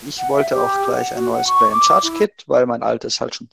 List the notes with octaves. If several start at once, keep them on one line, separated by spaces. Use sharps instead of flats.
F#5
E5
G4
F#5
F#4
F#5
C#6
D6
E4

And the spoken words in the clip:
Ich wollte auch gleich ein neues Play and Charge Kit, weil mein altes halt schon